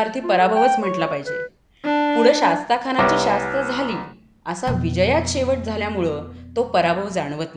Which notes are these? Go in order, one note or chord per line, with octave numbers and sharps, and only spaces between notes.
F4
A4
G5
C#5
B4
D4
C2 B3 C#5 E5 D6 A#6
F2 B2